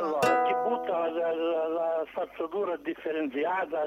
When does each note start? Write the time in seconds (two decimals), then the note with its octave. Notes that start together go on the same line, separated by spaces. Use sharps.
0.22 B3 E4